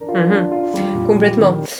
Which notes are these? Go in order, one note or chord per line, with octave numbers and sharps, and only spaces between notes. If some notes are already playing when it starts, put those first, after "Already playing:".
Already playing: D4 A#4
F4
D4
F4
G3
A#2
G3
D#3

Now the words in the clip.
Mhm. Complètement.